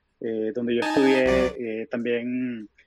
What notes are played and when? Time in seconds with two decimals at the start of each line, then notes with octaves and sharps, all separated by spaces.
0.82 D#4 G#5 A5
1.25 C2 F#3 D5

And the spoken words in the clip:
eh, donde yo estudié, también